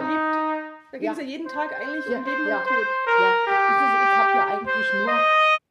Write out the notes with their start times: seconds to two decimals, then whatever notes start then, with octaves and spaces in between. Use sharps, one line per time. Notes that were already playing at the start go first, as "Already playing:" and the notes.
Already playing: D#4
1.46 C5
2.26 C5
2.66 C5
3.07 A#4
3.47 G4
4.67 C5
5.08 D#5